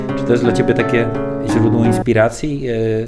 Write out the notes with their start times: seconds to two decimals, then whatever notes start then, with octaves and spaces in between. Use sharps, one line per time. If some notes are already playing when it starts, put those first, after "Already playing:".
Already playing: C3 G#3
0.09 C#3
0.44 F#3
0.79 A3 A4
1.14 C#3
1.49 G#2
1.84 F#3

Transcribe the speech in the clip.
czy to jest dla Ciebie takie źródło inspiracji?